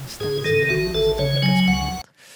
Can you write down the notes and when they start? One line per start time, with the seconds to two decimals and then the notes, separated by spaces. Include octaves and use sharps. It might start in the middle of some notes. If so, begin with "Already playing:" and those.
0.20 G#2 G#4
0.45 D#3 A4
0.69 A1 F#4
0.94 A1 A4
1.19 C#3 C#5
1.42 F#3 G#5
1.68 C#2 F#5